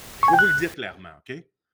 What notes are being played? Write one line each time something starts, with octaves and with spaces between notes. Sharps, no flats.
C#6
G#5
G5
F#6